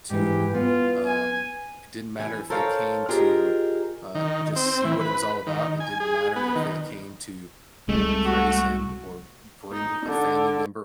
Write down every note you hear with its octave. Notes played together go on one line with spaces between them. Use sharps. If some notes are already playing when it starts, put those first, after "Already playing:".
G#2 E3 G4
B3 F4
G#5
E3 G#5
A4 A#4 C5 C#5 F5
F4 G4 G#4 A#4 C5 D#5
D#3
C4
E3
B4
D#3
G#5
G#4
B3
D#3
C2 G#3 A3
F#4
D#4
D3